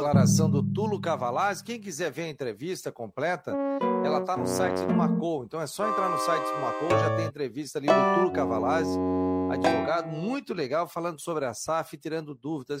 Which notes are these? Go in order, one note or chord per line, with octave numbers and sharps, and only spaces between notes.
A2 D3 F3 G3
C#4
F#3 A#3 B4
F#2 B2
F3 A3 A#3
D#4 G4 C5 C6 D6
A2 C#5 D5
G3 F#4 D5 E5
F#2
E3 G5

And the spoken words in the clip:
declaração do Tulo Cavalaz. Quem quiser ver a entrevista completa, ela está no site do Marcou. Então é só entrar no site do Marcou, já tem entrevista ali do Tulo Cavalazzi, advogado, muito legal, falando sobre a SAF, tirando dúvidas.